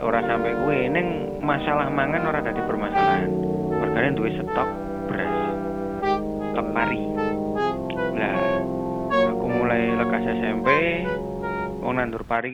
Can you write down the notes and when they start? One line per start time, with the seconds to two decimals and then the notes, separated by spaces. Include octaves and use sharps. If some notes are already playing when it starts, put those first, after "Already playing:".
Already playing: D#2 D3 G3 A#3
0.23 F4
1.38 D#2 D#3 G3 B3
2.16 F4
2.55 F#4
2.93 F#2 D#3 F#3 A3 G4
3.70 A4
4.47 G2 E3 G3 A4
5.25 G#4
6.02 G#2 D#3 G3 G4
6.40 G#4
6.78 A#4
7.17 A4
7.56 C2 C3 F3 A3 G#4
7.95 B4
8.33 C#5
9.10 A#1 A#2 F#3 A#3 C#5
9.49 D5
9.88 C#5
10.65 C#2 C#3 F#3 C5
11.04 B4
11.42 A#4